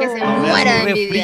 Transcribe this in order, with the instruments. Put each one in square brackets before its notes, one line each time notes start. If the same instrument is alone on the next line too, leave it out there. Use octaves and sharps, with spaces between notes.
[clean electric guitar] C2 G#3 C#4 A4 D5 G5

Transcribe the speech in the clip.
Que se Ahora muera sí de envidia.